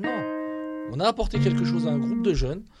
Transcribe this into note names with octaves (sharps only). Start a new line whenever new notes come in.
D#4 C5
C#3 A#3 E4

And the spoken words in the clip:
Non, on a apporté quelque chose à un groupe de jeunes.